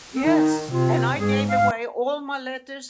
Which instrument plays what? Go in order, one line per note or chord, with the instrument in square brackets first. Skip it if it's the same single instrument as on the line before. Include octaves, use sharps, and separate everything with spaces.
[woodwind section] C4
[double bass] D#3 [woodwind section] D#4
[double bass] C3 [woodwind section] F4
[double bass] G#2 [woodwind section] G#4
[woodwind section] F5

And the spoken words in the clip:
Yes, and I gave away all my letters.